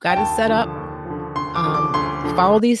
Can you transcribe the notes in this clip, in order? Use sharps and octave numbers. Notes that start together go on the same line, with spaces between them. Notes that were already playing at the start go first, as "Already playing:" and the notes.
G5
D#2 A5
D3 F3
D#2
F3
D3
D2 C6
D6
D3 F3
D6
D2 C6
D3 F3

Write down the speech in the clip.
got it set up. Um, follow these